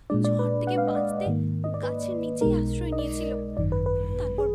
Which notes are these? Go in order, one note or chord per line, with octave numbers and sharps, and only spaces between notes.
A#2 G#3 D4 D5
D5
B4
F#5
F5
D#5
D5
G#2 D#3 A#3
D#5
D5
B4
B1 B2 G#3 D#4 A#4
D#5
D5
G#1 F#2 D#3 D5
B4
B4
G#4